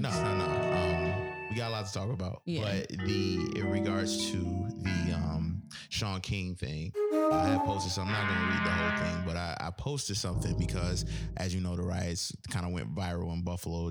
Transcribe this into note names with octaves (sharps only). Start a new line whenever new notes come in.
E2 D3 F3 F#4 A#4 D#5 E5 A5
F#3 G#3 D#4 E4 F#4 A#4
G#3 D6
F#2 G#3 E4 D5 F#5
B3
F5
D3 E3 F3 G#3 A3 B3
G#4
D#4
G5
C#4
A5
C3 G#3
A1 F#2 D#3